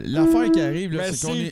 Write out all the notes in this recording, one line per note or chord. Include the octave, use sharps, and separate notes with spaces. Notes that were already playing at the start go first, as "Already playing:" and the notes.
E4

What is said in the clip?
L'affaire qui arrive, là, Mais c'est qu'on s'il est.